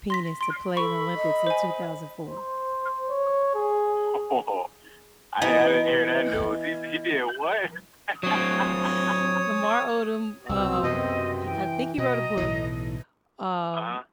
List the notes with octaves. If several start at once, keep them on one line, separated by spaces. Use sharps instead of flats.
C6 A#6 B6
C6 D7
A4 B5 C#6
D#5
C5 G#5
C5
C#5
G#4
E3 B3 D#4 D#5
F#3 C4 C#5 D#6
C2 B2 C4 E6
F#2 C3 D#5
E3 G5
B2 D#5 A#5
B1 A2 E3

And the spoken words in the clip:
penis to play in the Olympics in 2004. I didn't I didn't hear that news. He he did what? Lamar Odom, um, he, I think he wrote a book, um, Uh-huh.